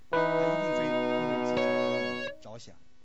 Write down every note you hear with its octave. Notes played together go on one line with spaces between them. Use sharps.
E3 D#4 B4
B2
C#5